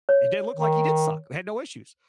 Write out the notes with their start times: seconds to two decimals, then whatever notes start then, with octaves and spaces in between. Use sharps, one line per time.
0.09 C#5
0.56 D#3